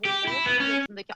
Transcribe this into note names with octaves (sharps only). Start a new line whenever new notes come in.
G4
E4
B3
C#4